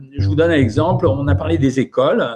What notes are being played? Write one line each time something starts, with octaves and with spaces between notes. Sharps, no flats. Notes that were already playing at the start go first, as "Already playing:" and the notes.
G2
G#2
A2
B2
G#2
F#2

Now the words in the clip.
je vous donne un exemple. On a parlé des écoles.